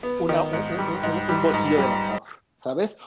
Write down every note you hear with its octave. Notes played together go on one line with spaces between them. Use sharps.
B3
D#3
G#2
G3
G#2
G3
G#2
G3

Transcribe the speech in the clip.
un, bolsillo de lanzador, ¿sabes?